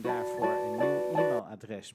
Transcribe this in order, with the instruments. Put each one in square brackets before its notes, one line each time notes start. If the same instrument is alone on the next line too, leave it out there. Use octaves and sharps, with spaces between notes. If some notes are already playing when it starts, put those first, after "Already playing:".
[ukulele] F#4 B4 D5 A5
F#4 B4 D5 A5
F#4 B4 D5 A5
F#4 B4 D5 A5